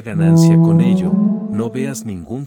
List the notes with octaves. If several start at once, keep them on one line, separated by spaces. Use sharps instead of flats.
E3
F#3
F#3
G#3
A3